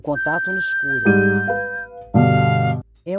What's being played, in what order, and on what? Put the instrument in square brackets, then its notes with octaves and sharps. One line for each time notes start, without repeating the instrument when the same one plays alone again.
[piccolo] G6
[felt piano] G#2 G3 D#7
B4 F5
[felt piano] G2 B2 D3 [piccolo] F5